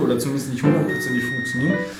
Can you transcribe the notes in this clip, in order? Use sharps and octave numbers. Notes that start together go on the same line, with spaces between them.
G#2 F3 C4
F#3 A#6
B4 D5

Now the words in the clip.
oder zumindest nicht hundertprozentig funktioniert,